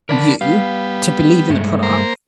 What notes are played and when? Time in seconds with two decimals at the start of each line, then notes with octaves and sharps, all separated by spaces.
0.09 D3 A#4 D5 A5 B5
0.41 G3 B3 F5
1.49 G2 G#3 A3
1.83 A#3 C5 A#5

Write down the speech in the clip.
you to believe in the product.